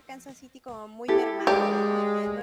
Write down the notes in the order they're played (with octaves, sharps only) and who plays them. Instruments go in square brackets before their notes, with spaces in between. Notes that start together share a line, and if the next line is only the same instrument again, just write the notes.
[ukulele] E4 G4 A4
[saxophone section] G#3 [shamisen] G4 [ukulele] D5